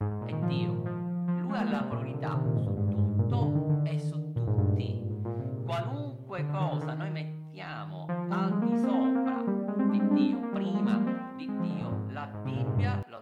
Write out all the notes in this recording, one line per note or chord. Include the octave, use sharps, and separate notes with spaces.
G#2
G#2
A#2
D#3
F3
F3
F3
F3
G#3
A#3
G3
C3
A#2
C3
D3
D#3
C3
A#2
G#2
G2
G#2
G2
G#2
G#2
A#2
C3
D3
D#3
D3
A#2
G#2
G2
G2
G#2
A#2
C3
D3
D3
D#3
D3
D#3
D#3
F3
G3
G#3
A#3
A#3
C4
C4
C4
A#3
C4
A#3
G3
G#3
C4
D4
C4
D4
C4
A#3
A#3
G3
F3
G#3
A#3
A#3
C4
G#3
F3
D3
A#2
G#2
G#2
C3
A#2
G#2
G2